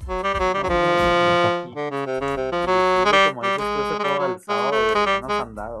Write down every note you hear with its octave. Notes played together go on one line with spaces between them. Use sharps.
F#3
G3
G3
F#3
G3
F#3
F3
D3
C#3
C3
C#3
C3
F3
F#3
G#3
G3
G3
G#3
G#3
G3
F#3
G#3
A3
G#3
G3
G#3